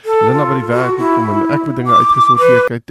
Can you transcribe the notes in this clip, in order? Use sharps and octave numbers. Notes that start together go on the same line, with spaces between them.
A4
F4
F#4
E4
D6
B4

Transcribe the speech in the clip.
Linda by die werk moet kom en ek moet dinge uitgesorteer kry.